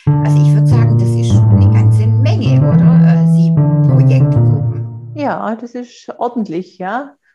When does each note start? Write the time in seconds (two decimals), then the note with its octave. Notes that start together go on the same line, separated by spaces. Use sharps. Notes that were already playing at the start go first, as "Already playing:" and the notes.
0.07 D3
0.71 A#2
1.30 G2
1.34 A2
1.50 G2
1.66 A2
2.46 C3
2.61 D3
2.72 E3
2.83 E3
2.93 E3
3.57 D3
3.89 C3
4.20 D3
4.36 A#2